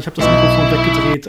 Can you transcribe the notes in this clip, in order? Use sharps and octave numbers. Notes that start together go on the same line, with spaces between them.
B1 E4